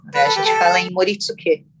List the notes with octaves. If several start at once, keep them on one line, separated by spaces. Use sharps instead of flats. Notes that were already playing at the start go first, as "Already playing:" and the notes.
B4
A4
G4
A4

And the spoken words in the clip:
Né? A gente fala em moritsuke,